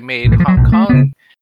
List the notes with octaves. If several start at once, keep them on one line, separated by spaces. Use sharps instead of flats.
B1 A2
E3
F3
F#3
B1 A2
A3
C#3 B3